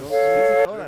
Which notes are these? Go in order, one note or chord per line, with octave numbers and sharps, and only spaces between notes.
A4 C#5 F5